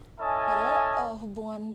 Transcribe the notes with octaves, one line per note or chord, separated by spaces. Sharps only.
C#4 E4 A4 D#5 G#5 A5